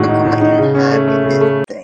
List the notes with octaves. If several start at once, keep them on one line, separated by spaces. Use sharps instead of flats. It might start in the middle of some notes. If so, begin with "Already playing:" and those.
Already playing: A2 D#3 G#3 F#4
D#4
A2
D#4
C#3
C#4
A3
A3
C#3
A3